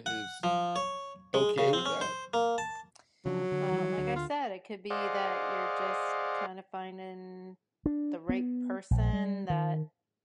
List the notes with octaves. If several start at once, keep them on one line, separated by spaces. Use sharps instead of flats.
F#5
F3
C#5
G#3
C#3
C4
C#4
C5
A#3
A5
C#3 F3 F#3 D4
D3
D#3 E3 G3
D2 D3
F4
G#4 C5 D5 D#5 F5 F#5
D4
B3
A#1
G3
D#3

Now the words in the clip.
is okay with that. Well, like I said, it could be that you're just kind of finding the right person that